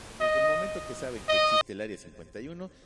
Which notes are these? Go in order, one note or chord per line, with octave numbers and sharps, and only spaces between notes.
D#5
D#5